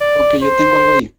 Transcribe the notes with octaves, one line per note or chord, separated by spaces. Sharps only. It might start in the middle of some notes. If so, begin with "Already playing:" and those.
Already playing: D5
C5